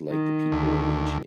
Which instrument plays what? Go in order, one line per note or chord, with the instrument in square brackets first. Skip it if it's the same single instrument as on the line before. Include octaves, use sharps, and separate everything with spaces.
[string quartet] D#3
[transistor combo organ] D2